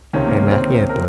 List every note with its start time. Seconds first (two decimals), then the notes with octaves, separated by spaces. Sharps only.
0.13 C#2 C3 D#3 C#4
0.26 A#3
0.39 A#3
0.52 C4
0.89 A#4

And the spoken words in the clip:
Enaknya tuh